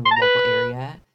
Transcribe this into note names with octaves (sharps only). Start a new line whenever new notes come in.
C6
A5
A#5
B4